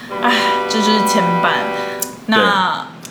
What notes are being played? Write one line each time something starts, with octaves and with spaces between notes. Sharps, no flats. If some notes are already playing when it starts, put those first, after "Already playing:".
G2 B2 G3 B4 B5